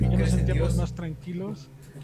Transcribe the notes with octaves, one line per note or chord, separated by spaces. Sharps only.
B1